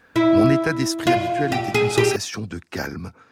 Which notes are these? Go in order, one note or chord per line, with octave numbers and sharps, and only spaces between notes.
E4
F4
G4
G#4
G4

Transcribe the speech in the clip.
mon état d'esprit habituel était une sensation de calme